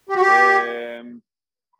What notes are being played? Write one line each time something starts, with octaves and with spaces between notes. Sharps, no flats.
G4
F#4
G4